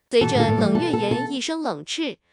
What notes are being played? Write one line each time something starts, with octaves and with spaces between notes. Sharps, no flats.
B2 E3 A4
A2 D3 A4
A2
E3 G3 A3
B2 A4
A4
A4